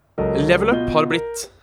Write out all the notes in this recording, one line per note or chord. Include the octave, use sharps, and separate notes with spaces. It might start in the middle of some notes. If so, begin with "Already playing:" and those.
C#2 F#3 A4 A#4 D#5
B2 F4 D#5 G6 G7
A#4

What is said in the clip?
Level Up har blitt